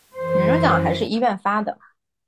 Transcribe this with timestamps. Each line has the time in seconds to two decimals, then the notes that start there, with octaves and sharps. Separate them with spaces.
0.15 F#2 E3 C5